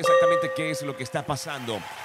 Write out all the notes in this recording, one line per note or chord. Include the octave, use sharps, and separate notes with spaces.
C5 D6 A#6